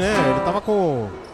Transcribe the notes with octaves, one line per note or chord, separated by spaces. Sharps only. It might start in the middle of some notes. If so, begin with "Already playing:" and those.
E3 G3 C4